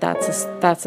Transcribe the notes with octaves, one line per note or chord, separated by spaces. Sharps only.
C#5
G3 D#5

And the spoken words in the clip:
that's a, that's